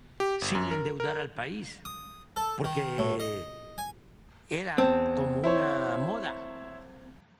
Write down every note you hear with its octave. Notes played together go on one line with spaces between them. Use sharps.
G4
G1
F#2
A#4
A#4
D#6
A4
D#3
A2
D#5
G#5
E2 C4 A5
E4 C5 C#5